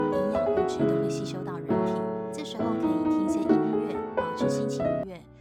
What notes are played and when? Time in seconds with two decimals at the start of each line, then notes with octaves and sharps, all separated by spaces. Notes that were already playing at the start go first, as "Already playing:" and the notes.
Already playing: D#3 G#3 B3 B4
0.12 C#5
0.35 E5
0.46 G#4
0.57 F#4
0.79 C#3 E3 G#3 E4
1.69 A2 F#3 A3
2.59 A2 E3 B3 E4
2.83 D#4
3.05 D#4
3.27 E4
3.45 E4
3.49 D#3 A3 F#4
3.73 G#4
3.95 A4
4.17 B4
4.40 C#3 G#3 B3 C#5
4.80 E5
4.85 D#5